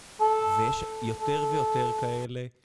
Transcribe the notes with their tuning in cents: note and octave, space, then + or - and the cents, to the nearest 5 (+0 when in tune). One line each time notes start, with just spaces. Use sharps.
A4 -10
A4 -15